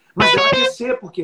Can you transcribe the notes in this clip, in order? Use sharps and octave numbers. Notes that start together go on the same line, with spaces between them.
B4
C#5
C5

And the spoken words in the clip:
Mas ela quer ser, por quê?